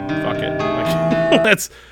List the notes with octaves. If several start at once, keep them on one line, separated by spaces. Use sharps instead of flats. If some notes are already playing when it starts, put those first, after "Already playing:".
Already playing: G2 C3 G3 G4
D#3
C3
A3 G#4
E2
E3